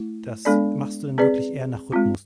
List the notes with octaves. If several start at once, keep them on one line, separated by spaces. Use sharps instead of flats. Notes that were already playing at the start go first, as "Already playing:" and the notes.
Already playing: A3 E4
G#3 B3 D4 A4 D5
C4 G#4 B4 D5
G#3 C4 F4